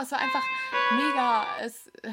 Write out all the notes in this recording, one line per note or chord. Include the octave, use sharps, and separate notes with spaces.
C5
B4 C#5
D6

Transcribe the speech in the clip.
Es war einfach mega. Es,